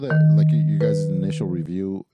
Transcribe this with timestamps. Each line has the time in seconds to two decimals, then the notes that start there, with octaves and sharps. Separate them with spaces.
0.10 D#3
0.81 B4